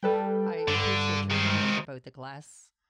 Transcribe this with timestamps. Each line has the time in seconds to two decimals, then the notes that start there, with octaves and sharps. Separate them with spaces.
0.03 G3 A4 B4 G5
0.68 G2 D3
1.31 D#3 G#3 C4